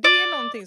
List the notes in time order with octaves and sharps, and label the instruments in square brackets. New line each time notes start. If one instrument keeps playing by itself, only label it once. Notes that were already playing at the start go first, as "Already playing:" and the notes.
[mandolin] D5